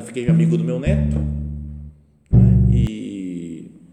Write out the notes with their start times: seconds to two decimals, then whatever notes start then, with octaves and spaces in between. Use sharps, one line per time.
0.28 E3
0.86 D2
2.33 C2 A#2 C#3 F#3